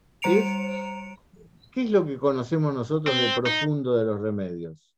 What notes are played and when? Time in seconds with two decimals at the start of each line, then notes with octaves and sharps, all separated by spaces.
0.22 G3 C5 A#5 C#7 D7 F7
3.07 C4
3.46 D#4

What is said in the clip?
es qué es lo que conocemos nosotros de profundo de los remedios,